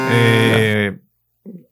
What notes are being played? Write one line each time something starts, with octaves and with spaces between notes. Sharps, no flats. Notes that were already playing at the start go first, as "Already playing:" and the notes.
Already playing: C3